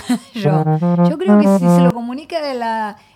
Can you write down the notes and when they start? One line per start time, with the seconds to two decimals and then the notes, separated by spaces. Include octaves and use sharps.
0.44 D3
0.49 D#3
0.64 D#3
0.81 F3
0.96 F3
1.27 G#3
1.43 G3
1.58 F3